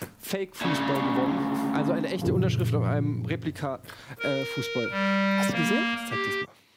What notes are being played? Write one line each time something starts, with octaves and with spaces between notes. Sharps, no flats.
D2 C#3
F#2 A#2 C#3 F3
A#4
G3
A#3
G4